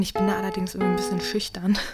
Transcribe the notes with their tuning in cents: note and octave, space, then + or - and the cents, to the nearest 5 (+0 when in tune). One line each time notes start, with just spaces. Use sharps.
A4 -40 F5 -45
B3 +0 G#4 +0